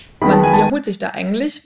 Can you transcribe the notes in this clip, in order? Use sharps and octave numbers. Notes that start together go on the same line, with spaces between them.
D#3 G#3 B3 B5
A5
G#5
A5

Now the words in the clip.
Man wiederholt sich da eigentlich.